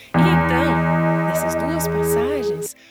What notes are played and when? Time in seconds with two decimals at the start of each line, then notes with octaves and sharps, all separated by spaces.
0.14 E2
0.76 D#5
1.83 G#4